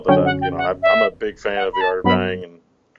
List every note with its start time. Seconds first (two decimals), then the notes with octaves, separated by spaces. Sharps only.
0.08 F#2 D3 F#3 C#4 G5
0.25 F#5
0.41 G5
0.58 F#5
0.82 E5
1.56 F#5
1.73 B5
1.80 A5
2.04 G2 F#3 B3 B5